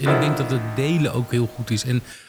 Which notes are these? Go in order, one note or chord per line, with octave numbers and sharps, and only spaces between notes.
D3 D#3 F3 D#4 E4